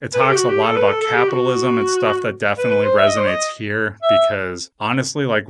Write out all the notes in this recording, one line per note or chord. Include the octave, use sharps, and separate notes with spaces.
B4
A4
G4
F#4
G4
A4
B4
A4
A4
G4
F#4
B4
B4
C5
E5
D#5
C5
D#5
E5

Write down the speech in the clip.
It talks a lot about capitalism and stuff that definitely resonates here because honestly, like